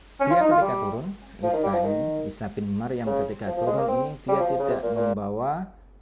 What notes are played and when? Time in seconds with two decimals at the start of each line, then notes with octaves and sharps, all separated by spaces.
0.20 C#4
0.31 F4
0.41 D#4
0.51 F4
0.61 G3
1.43 F3
1.53 D#3
1.63 G3
1.74 F3
1.84 D#3
3.06 C#3
3.46 F3
3.57 F3
3.67 G#3
3.77 A#3
3.88 C4
4.29 G3
4.39 F3
4.49 F3
4.59 C#3
4.69 C3
4.83 A#2
4.96 A#2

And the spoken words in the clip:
dia ketika turun, Isa ini, Isa bin Maryam ketika turun ini dia tidak membawa